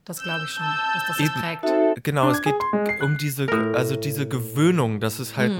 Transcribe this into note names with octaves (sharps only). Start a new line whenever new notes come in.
E6 G6
A5 E6 G6
C4 D#4 F#4 A4 E5
D4
G#6
G#4
C6
G#3
C7
F#6
A2 A#4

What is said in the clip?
Das glaube ich schon, dass das das Eben. prägt. Genau, es geht um diese, also diese Gewöhnung, dass es halt Mhm.